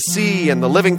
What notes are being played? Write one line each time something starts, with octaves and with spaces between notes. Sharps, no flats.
F3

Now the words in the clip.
sea and the living